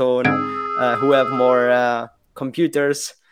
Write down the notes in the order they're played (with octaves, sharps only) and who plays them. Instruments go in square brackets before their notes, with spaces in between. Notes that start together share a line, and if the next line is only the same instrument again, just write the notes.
[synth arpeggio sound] G#2 D3 [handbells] C4 G#6 D7 [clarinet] G#4 [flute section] E6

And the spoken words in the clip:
on, uh, who have more uh, computers.